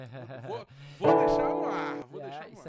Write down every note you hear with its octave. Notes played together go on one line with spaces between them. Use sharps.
D3 E3